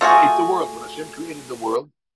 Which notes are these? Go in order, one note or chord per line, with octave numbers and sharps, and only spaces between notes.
A3 F4 F#4 G#4